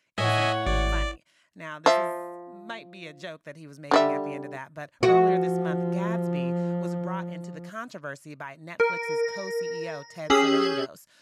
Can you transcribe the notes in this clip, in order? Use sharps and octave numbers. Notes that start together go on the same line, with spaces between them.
A2 C#5 D#5 E5 F#5 G#5
G#1 D5
F3 E5
D3 G3 E5
F3 F#4
A#4
C#4 G4 G#4 D#6 E6 F#7